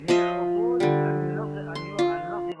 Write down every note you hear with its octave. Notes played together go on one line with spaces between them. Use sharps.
F3 F4 D#5 E5
D3 G3
C6
F4